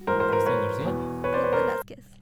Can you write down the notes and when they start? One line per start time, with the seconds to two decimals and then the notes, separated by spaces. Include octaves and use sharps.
0.07 G#2 E3 A#4 C5
0.20 A#4 C5
0.29 B4
0.33 A#4 C5
0.46 B4 C#5
0.85 E2 B2
1.24 B4 C#5
1.34 C5 D5
1.44 B4 C#5
1.53 A#4 C5